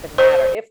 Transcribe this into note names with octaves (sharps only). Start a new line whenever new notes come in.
C5